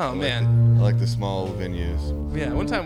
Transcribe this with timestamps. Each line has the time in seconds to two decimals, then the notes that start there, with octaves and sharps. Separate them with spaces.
0.18 A#2
1.31 G#2
1.72 D2
2.28 D3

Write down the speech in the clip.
I like man. the- I like the small venues. Yeah, one time